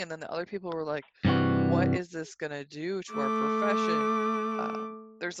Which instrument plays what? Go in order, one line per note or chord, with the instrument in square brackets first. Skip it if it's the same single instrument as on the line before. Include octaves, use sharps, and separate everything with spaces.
[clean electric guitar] G2 C3 E3 G3 F#4
[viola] A3 D6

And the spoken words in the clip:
And then the other people were like, what is this going to do to our profession? Um, there's